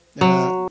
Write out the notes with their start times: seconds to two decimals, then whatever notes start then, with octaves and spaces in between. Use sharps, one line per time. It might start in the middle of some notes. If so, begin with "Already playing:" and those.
0.21 F#3